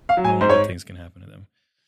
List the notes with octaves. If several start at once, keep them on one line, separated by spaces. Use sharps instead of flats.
F5
F#3
G#5
G#2 C5
C#5